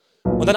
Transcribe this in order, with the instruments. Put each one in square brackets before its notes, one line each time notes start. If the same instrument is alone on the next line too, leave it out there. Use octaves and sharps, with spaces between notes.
[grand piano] B1 A#2 B4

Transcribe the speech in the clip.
und ein